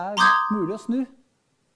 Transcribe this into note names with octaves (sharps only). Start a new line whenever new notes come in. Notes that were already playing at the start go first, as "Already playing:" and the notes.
A#5 C6 D6 D#6 G6 G#6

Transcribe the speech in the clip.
er mulig å snu.